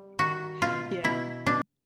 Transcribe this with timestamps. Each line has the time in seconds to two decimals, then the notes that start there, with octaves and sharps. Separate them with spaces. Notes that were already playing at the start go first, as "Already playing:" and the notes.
Already playing: G3
0.19 D#3 F#4
0.62 B2 F4
1.04 B2 E4
1.46 B2 D4